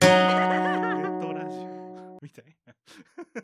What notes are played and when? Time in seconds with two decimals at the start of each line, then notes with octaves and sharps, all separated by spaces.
0.01 F#3 D#4